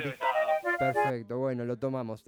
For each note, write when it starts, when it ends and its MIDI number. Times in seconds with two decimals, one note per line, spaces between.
0.21 0.29 72
0.21 0.29 76
0.21 0.29 82
0.21 0.29 83
0.34 0.45 75
0.34 0.45 79
0.46 0.57 75
0.46 0.57 79
0.63 0.73 65
0.63 0.73 74
0.77 0.88 77
0.94 1.08 65
0.94 1.08 68
0.94 1.08 74